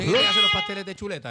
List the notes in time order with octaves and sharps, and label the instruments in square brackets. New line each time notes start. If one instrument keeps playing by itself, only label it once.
[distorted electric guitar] G#4